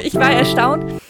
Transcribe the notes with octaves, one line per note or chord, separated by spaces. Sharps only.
C#3 F#3 E4 G4 A4 E5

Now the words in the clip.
ich war erstaunt.